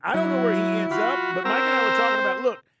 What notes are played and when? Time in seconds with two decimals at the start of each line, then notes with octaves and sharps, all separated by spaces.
0.14 F#3 E4
0.91 F4 F#4 B5
1.45 C4 A#4 C5 A#5 E6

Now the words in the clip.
I don't know where he ends up, but Mike and I were talking about look,